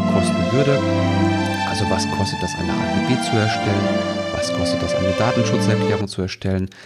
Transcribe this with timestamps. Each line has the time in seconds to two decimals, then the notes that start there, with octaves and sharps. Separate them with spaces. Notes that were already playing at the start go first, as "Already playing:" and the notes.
Already playing: G2 F3 A#3 F4 E5
0.27 C5
0.73 G2 F3 C4 E4 G5
1.19 A5
1.64 G2 D3 A3
2.10 A5
2.56 E3 G3 A#3 E4 G5
3.02 F5
3.47 G2 F3 A3 E4 D5
3.93 D5
4.38 A#2 F3 C4
4.84 C5
5.30 A2 G3 D4 A4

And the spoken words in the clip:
kosten würde. Also was kostet das, eine AGB zu erstellen? Was kostet das, eine Datenschutzerklärung zu erstellen?